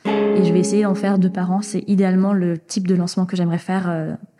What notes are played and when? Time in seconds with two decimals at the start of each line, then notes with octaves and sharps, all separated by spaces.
0.05 G#3 C#4 G#4 A4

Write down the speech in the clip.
Et je vais essayer d'en faire deux par an. C'est idéalement le type de lancement que j'aimerais faire euh,